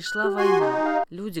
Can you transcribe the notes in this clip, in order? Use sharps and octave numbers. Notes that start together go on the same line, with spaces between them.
F#6
G4
F#4 G#5 C6
D#4
F5